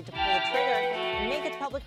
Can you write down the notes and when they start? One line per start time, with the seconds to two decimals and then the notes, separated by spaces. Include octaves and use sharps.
0.15 E4 G4 G5 A5 F6 D7
0.50 B4 F#5 G5
0.91 A3 F#4 A4